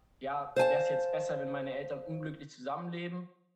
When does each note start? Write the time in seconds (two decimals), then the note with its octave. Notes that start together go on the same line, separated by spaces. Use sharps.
0.56 C5 F5 G#5 A5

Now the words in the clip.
ja, wäre es jetzt besser, wenn meine Eltern unglücklich zusammenleben?